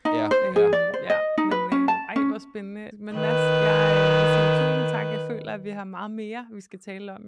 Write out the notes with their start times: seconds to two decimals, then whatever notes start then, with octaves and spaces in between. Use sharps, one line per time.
0.05 D#4
0.31 C5
0.56 G#4
0.73 D5
0.94 C5
1.10 D#5
1.38 D#4
1.51 B4
1.72 C#4
1.88 A5
2.16 C#4
3.14 D#3 B4